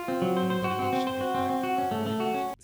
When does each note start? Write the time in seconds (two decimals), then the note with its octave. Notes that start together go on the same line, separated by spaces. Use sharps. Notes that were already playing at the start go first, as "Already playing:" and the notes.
Already playing: F4
0.08 C4
0.22 F#3
0.37 C5
0.50 C5
0.64 F#4
0.79 C4
0.93 C4
1.07 C5
1.21 F#4
1.35 C4
1.50 C4
1.63 F#4
1.78 C#4
1.91 A3
2.06 A3
2.20 F#4
2.34 C#4